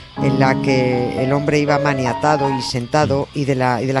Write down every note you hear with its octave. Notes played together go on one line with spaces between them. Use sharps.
D#2 C#3 G#3 G#5
A#5
G#5
G5
E5
C#5
E5
A#5
G#5
G#5
A#5